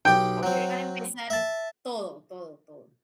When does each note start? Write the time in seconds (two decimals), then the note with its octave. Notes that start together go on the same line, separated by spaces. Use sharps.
0.05 B1 G4 G5
0.43 F#3 C4
1.30 E5 A5